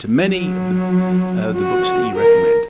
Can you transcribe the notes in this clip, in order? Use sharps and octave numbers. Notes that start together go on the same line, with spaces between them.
F#3
F#4
A#4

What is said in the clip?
to many of the uh, the books that you recommend.